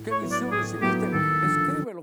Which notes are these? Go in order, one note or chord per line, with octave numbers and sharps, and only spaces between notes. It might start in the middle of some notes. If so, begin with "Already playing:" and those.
Already playing: A2
C#5
F#3 B3 E4
D5
A2 G#4
F#3 B3 E4 G4
D#2 A4
D3 F3